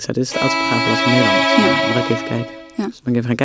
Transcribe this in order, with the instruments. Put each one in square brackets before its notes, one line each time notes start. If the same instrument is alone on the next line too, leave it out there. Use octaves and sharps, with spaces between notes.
[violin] C#4 E4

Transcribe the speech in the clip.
Ik zei, dit is de oudste begraafplaats van Nederland. Ik zei, Ja. nou, mag ik even kijken? Ja. Dus ben ik even gaan kijken.